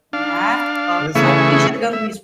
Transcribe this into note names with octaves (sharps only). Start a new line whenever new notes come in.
D4 F5
C#3 E3 A3 G#4 E5 C#6
E5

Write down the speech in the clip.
Né? Como é que eu estou enxergando isso?